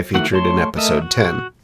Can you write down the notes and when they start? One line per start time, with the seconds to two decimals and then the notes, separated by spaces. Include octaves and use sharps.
0.14 D#3 E3 A3 F#4 F#5
0.32 A3 C#5 A5 C6
0.77 A3 A4 A#4 D#5 E5
1.02 F#4